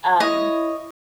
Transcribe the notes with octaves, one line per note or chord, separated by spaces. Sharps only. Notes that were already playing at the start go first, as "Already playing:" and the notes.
E4 C#5 D#5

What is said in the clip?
um